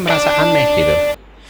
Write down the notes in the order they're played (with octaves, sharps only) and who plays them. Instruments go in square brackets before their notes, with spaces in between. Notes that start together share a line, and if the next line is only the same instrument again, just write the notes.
[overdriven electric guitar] D5 A5